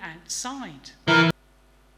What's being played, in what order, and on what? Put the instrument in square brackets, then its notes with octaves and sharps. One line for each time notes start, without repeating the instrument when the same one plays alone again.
[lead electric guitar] E3 [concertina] E4 A#4